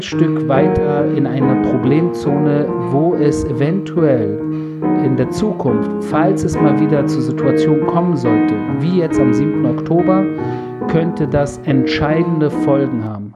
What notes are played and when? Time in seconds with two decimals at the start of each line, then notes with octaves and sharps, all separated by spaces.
0.12 D#3
0.54 F#3 A#3
0.97 D#3
1.40 G#3 B3 D#4
1.83 A#2
2.25 F#3 A#3
2.68 F3
3.11 A#3 D#4
3.54 D#3
3.96 A#3 D#4
4.40 D#3
4.82 F#3 B3 D#4
5.25 F3
5.68 G#3 C#4
6.11 D#3
6.53 G#3 B3 D#4
6.96 D#3
7.39 A#3 D#4
7.82 F3
8.25 B3 D#4
8.68 C#3
9.10 G#3 D#4
9.53 D#3
9.96 A#3 D#4
10.38 B2
10.81 G#3 B3
11.24 B2
11.67 A#3 D#4
12.10 F3
12.52 B3 D#4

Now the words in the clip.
Stück weiter in eine Problemzone, wo es eventuell in der Zukunft, falls es mal wieder zur Situation kommen sollte, wie jetzt am 7. Oktober, könnte das entscheidende Folgen haben,